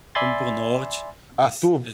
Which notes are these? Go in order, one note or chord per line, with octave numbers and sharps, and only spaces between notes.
D5 E5 G#5 B5 C6 A6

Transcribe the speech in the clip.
como para o norte. Arthur, esse...